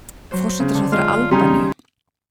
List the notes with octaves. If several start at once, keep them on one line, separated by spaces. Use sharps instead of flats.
F#3 C5
C#3
D3
G#3 F4
C#3 G3 C#4 D#4 G#5 C6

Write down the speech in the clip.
fórsættisáþra Albaníu.